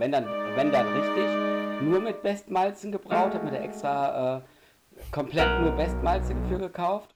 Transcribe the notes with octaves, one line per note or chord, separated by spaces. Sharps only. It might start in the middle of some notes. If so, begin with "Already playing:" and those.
G#3 D#4 D5
G#3 A3 F#4 F5
B1 A#4 F#5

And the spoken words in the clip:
wenn dann, wenn dann richtig, nur mit Bestmalzen gebraut, habe mir da extra äh, komplett nur Bestmalze dafür gekauft